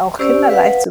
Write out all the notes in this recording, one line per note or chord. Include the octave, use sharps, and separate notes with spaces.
C#4 G4 C5 D5 E6
B4 F5 F#5